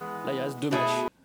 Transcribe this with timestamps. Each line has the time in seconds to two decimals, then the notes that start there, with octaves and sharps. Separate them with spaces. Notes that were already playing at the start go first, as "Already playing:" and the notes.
Already playing: E3 G#3 B3
0.71 B2 A3 E4 G#4